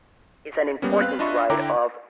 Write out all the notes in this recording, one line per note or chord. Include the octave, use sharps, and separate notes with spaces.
G3 A#3 B3 C#4
C4 B4 F5 F#6
D4 F4 D#5 E5 B5 C#6
D3 E4 G5 A#5 D6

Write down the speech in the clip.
is an important right of